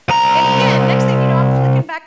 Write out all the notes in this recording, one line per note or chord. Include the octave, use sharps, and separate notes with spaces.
C2 A#5